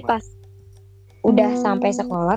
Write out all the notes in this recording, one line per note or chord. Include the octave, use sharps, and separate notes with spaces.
B3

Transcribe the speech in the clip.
pas udah sampai sekolah